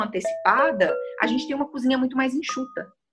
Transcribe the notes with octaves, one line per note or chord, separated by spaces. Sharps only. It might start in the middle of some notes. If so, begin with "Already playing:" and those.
E5
C#5
B4
D#4
D#6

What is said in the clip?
antecipada, a gente tem uma cozinha muito mais enxuta,